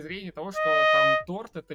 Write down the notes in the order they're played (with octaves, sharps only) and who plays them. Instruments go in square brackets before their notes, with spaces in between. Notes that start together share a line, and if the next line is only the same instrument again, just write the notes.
[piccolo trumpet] D#5